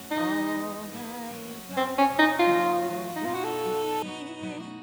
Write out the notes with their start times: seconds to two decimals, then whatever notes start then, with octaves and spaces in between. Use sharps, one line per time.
0.11 D#4
1.77 C4
1.98 C#4
2.19 D#4
2.39 F4
3.16 D#4
3.25 F4
3.34 F#4
3.44 A4